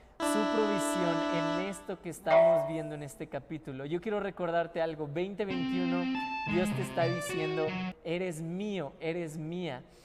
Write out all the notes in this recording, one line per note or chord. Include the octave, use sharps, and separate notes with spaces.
D4 E4
D5 E5 G5 A#5 B5 C#6
C4
A5
G#3
C3
D5
F#4
F#3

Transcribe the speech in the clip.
su provisión en esto que estamos viendo en este capítulo. Yo quiero recordarte algo, 2021, Dios te está diciendo, eres mío, eres mía.